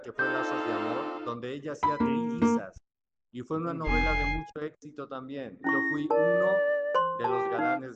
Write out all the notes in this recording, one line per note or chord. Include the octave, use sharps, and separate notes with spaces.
C4 D4 D#4 F4 A4 F5 G6
B5
A#3
A#3
F1 G#5 C7
C#4 E4 C#6 A#6
A#4 D5 A5
C5 C6
G4 A5
D#4 F5